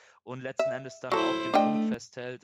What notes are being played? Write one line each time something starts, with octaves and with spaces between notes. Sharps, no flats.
E5
F#3 E4 A4 C5
A3 D4 D#5 G5